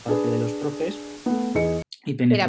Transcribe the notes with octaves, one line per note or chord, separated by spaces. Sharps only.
D4 G#4 B4
A3 B3
E2 G#4 D#5 C#7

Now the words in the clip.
parte de los profes ¿Era